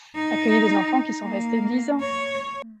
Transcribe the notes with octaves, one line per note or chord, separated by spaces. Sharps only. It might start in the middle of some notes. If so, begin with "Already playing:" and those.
D#4
A#3
C#5